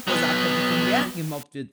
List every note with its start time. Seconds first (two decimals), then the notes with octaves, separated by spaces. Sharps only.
0.08 F#3 B3